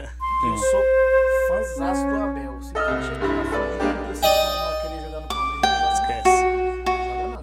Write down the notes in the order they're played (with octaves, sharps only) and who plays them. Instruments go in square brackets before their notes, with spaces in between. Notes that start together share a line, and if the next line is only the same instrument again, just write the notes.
[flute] C6
C5
C#4
[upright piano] A4 D#5 E6 F6
C2 C3
F1 G2 G3 E4
A4 B4 D5
G3 G#3 A#3 D4 G4
[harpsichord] D5 D#5 G5
[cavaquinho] D6
G5
F#4
F#4